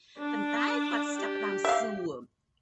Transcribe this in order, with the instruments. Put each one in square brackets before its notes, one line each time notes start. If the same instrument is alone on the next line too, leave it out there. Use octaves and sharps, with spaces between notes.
[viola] D4 D5
[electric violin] G4
[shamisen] E5 F5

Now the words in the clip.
ប៉ុន្តែគាត់ចាប់ផ្ដើមសួរ